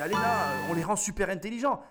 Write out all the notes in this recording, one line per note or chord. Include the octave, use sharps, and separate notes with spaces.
G2 D3 F#3 A5 B5 D6 F6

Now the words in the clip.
à l'ENA, on les rend super intelligents.